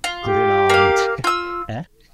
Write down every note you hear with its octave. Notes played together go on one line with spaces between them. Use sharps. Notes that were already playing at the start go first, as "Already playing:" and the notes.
F4
G4
A#3 F5
F4 E6